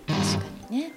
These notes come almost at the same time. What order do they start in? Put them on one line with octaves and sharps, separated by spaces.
D#3 G3 G2